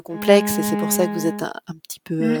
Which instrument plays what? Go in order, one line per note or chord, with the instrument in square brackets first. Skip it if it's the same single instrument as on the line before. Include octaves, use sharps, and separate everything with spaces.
[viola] G#3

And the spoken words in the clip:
complexes et c'est pour ça que vous êtes un un petit peu, Mmh.